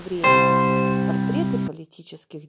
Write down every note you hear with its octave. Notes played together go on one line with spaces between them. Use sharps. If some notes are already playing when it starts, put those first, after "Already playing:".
C2 A#2 G3 C5